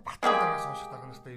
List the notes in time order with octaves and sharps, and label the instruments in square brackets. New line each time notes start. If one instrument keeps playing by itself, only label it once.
[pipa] G#3 A#3 G4 G#4